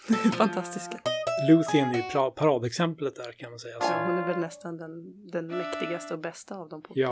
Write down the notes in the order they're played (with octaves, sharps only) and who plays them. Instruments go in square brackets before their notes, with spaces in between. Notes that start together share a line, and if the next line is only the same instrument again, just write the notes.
[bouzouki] A4
F3
D#5
E5
G#4
F#4
[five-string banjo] D4 C#5 G#5 [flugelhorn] F4
[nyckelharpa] D4 E5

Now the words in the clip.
Fantastiska. Luthien är ju paradexemplet där kan man säga. Så. Ja, hon är väl nästan den, den mäktigaste och bästa av dem på, ja.